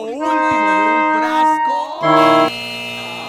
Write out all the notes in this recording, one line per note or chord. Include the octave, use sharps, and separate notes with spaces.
D#4 C5
A#5
D#3 E4 C#5 C6